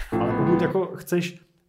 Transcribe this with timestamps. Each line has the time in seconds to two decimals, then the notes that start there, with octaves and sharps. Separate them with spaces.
0.12 A1 F3 A3
0.30 B3
0.38 E3 G#3
0.46 B3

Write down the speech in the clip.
Ale pokud jako chceš